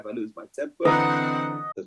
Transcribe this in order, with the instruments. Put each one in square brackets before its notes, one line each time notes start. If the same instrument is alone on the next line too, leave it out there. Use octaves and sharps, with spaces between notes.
[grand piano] D3 E3 [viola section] C4 F#5 [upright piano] B4 A#5 [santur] D#5